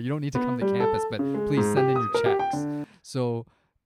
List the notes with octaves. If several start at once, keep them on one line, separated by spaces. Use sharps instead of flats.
B3
G3
A4
C#3
G#3
G#2
G4
D#6
A#4
G4
G5
D3